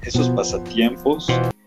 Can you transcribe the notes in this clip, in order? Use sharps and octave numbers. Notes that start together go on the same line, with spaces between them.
B2 F3 B3 F4 C5
B2 E3 B3 F4 C5